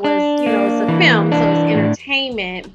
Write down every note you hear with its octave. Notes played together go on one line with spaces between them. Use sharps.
D4
A#3
E3
D4
A2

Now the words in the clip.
was, you know, it's a film, so it's entertainment,